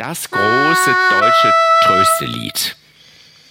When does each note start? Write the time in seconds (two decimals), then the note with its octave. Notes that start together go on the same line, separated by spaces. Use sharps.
0.34 F#4
1.22 E5